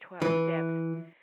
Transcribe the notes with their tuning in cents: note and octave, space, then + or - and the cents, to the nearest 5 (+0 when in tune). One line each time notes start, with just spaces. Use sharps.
E3 -5